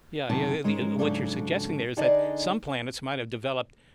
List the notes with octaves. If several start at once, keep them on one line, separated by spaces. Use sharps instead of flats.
F#2 C3 D#3 A5
G#2 G#3 C#4 A#4
G#2 C#3 F#3 D4 A4
D3 D4 D#4 G#4 D5 D#5